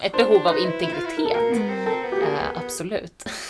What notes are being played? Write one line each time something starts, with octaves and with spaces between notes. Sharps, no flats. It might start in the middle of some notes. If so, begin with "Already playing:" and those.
D4 C5
D4
D#4 B4
E4
E4
F4
E4
A#4
A4
A#3 A#4
B3
C4
C4 A4
B3
G4
A#3 G#4
B3
B3